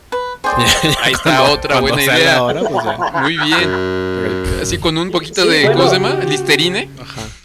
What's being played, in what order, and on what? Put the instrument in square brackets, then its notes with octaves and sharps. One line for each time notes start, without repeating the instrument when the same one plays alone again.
[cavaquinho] B4
[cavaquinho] G#4 G5 C6 [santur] C5 D5
[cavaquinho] A4 C5 [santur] G5
[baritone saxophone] F#2
[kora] C#3 [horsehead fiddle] F#4 G4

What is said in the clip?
Ahí está Cuando- otra cuando buena idea. la hora, pues ya. Muy bien. Así con un poquito Sí, de, bueno. ¿cómo se llama? Listerine. Ajá.